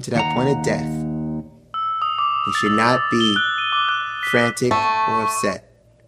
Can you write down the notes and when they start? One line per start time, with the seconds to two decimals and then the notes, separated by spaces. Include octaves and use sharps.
0.15 D#2 F#5 A#5
1.74 E6
2.02 D#6
2.18 D6
2.55 A6
2.66 E6
2.97 D6
3.21 G7
3.36 F#6
3.58 D#7
3.72 D6
3.89 F#6
4.23 B6
4.71 A3 A5 C#6